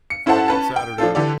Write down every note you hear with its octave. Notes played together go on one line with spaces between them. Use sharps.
C#7
C#4 E4 A4 C5 F#5 A5
C#4 B4 A5
G5
F3 D4 F4 A4
D3 E3 G4 A4 D5